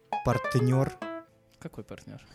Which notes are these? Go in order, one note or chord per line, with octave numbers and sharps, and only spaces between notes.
G#5
C5
D5
G#4
F#4
E4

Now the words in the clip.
партнер. Какой партнер?